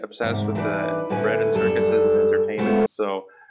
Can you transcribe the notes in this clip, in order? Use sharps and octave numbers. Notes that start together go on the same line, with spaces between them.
E2 G#2 C3
E3 D4 D#4 A#4 B4 D5
D2 A2 D3 C#4 B4 G#5
F#2 G3 D4 A4
G#3 A3 B3 C4 F4 F#4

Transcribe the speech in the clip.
obsessed with the bread and circuses and entertainment. So,